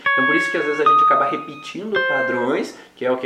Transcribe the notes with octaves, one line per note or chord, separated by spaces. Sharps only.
C#5
D#6
C5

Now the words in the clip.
Então por isso que às vezes a gente acaba repetindo padrões, que é o que